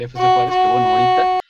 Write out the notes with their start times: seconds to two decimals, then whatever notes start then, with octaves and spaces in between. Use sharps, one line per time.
0.17 F#4
0.50 F#4